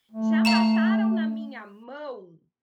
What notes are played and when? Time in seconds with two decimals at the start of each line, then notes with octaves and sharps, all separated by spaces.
0.11 A3
0.45 F5 A#5 E7